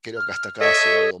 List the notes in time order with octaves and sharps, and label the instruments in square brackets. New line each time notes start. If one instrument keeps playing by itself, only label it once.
[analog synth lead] F6
[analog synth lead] A4 [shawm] C#5 [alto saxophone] D#5 [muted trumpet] E5